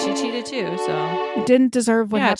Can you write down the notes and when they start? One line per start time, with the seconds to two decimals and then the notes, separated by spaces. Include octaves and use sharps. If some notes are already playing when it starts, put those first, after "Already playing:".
Already playing: C#4 F4 A4 D5
0.54 D4 F#4 A4